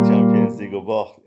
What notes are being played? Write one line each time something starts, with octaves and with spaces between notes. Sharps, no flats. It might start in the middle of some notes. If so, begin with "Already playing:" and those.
Already playing: A#2 G3 A#3